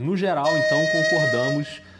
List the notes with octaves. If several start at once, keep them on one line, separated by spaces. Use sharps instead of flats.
D#5